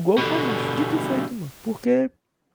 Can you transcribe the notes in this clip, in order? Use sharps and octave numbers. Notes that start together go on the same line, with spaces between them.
B2 D3